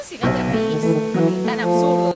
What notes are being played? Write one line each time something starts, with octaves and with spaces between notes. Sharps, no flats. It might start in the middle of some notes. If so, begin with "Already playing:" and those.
B1 C3
C#3
A3
D#3
E3 A3
D#3
E3 F#3
A3
F3
A3